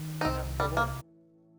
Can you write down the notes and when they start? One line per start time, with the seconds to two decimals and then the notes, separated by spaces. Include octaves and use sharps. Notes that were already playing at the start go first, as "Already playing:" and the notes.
Already playing: D#3
0.21 D#4
0.25 C2 C4
0.59 C3 G3
0.77 A#3